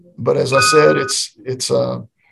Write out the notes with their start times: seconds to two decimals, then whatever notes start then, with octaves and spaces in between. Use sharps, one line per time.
0.52 D#7
0.55 D#6
0.57 F#6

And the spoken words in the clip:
but as I said, it's it's uh,